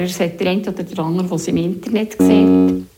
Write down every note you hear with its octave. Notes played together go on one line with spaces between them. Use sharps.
F#2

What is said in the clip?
Es hat der eine oder der andere, der es im Internet sieht